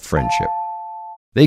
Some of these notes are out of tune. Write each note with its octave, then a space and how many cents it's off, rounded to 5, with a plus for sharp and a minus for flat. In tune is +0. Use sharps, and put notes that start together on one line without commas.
F5 +0 A5 +0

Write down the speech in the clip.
friendship. They